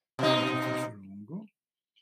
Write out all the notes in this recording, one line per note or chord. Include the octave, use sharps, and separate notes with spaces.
B2 D#4